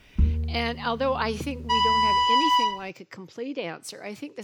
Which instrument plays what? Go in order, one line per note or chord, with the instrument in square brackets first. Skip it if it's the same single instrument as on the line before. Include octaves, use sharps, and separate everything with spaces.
[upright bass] D#2
[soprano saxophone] B5